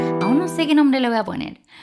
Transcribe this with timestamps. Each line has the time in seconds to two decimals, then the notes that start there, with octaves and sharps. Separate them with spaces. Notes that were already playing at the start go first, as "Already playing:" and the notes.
Already playing: E3 G3 B3 F#5
0.21 G5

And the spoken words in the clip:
Aún no sé qué nombre le voy a poner,